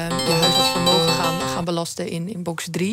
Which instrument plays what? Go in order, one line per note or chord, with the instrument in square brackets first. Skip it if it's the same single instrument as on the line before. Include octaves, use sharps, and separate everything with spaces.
[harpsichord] C3
C6
E3 A5
C3 G5
C4 G5
A5
C3
G5
E3
C3 A5
C4
C3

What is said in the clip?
je huis als vermogen gaan, gaan belasten in, in box 3.